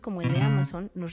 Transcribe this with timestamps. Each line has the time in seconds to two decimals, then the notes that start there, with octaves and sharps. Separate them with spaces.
0.24 B2
0.29 C#3
0.35 C3
0.41 C#3